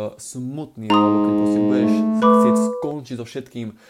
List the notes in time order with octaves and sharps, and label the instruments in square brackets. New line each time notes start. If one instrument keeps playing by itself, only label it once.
[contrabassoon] G#2 [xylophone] A#5 C6 D#6
[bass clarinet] A3
[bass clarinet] A3 [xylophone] B4 B5 D6